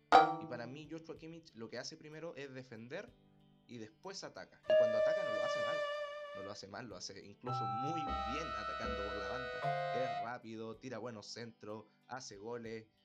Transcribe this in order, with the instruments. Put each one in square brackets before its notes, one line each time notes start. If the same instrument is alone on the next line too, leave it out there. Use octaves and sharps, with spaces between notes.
[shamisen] D#3 E3 G5
[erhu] D5 [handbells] D#5
[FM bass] B2 [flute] G5 [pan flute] E6
[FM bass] C2 [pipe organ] D#5 E5 F#5
[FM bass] C2 [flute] B4
[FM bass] D3 [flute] C5 [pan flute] F5